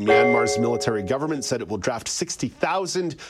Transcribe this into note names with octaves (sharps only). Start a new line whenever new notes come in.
G#4 C#5 F#5 C7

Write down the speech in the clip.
Myanmar's military government said it will draft 60,000